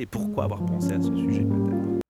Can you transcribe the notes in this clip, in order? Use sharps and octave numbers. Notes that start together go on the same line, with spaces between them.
G#3
G2
F3
C#4
A#3
G#2
G3
F4